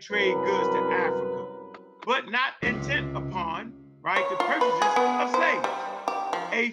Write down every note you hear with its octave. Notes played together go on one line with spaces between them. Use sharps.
C2 F#2 A#4 B4
C#2 C3
C#5
F4
B4
G#4
B3
C5
G3
G4
F3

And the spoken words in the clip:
trade goods to Africa, but not intent upon right the purchases of slaves. A